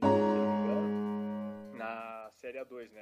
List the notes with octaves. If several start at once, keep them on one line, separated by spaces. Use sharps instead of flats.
G#2 C#5 A#5